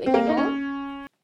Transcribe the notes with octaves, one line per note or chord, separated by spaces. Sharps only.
C4
A#3
D#4
C#4